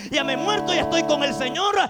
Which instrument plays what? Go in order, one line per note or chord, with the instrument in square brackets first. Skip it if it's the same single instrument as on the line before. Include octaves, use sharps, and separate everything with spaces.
[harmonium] D3 A3 E4